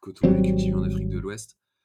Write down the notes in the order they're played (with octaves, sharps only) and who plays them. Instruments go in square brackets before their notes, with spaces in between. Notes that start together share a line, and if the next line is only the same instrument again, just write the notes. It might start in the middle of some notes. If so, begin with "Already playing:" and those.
[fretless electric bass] G#1 F#3 G3 C4